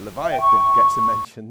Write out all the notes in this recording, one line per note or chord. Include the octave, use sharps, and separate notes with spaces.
E5
G5
C#6